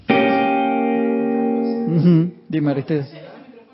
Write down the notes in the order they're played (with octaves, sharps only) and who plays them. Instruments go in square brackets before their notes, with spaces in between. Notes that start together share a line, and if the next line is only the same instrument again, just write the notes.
[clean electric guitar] A#3 C#4 G4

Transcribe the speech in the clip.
Sí, solo un comentario Dime, Aristides.